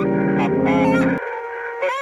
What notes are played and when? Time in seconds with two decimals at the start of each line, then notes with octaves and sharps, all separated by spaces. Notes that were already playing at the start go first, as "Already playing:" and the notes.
Already playing: D#2 C#3 E3 G3
0.46 F2 C#3 F3 G#3 C4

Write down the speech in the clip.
Uh, but